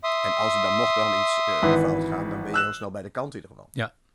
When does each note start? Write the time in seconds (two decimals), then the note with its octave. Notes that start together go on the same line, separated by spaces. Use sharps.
0.04 E5 C6 D#6
1.63 G#1 E3 B4
2.54 E6 F#6 E7